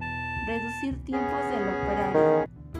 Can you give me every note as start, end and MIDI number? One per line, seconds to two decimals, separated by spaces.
0.01 0.84 81
1.12 2.43 59
1.12 2.43 61
1.12 2.43 68
2.14 2.40 51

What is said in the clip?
reducir tiempos del operario,